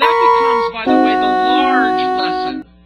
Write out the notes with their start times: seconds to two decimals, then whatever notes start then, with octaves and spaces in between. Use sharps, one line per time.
0.02 A#4 B5 C#6
0.87 C4 D#4 F#4